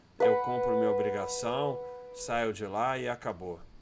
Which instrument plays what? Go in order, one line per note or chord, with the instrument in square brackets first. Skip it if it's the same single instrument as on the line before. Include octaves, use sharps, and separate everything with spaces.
[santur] B4 F#5 B5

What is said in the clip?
eu cumpro minha obrigação saiu de lá e acabou.